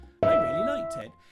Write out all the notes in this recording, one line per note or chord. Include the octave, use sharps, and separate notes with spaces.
E5